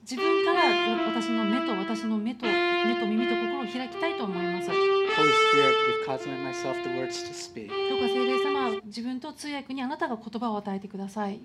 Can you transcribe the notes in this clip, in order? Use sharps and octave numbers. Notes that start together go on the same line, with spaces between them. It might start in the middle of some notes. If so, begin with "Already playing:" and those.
G4
F4
E4
F4
F4
F4
G4
F4
G4
A4
F4
G4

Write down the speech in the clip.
自分から私の目と私の目と目と耳と心を開きたいと思います。Holy Spirit, give Kazu and myself the words to speak. どうか聖霊様、自分と通訳にあなたが言葉を与えてください。